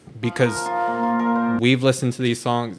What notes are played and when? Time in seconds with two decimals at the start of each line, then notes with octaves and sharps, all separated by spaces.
0.23 F3
0.39 F3
0.44 A#4
0.55 F3
0.66 F4
0.72 F3
0.87 A#2 A#3
1.03 A#2 F4
1.19 F3 A#4
1.35 A#2 C5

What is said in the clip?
Because we've listened to these songs.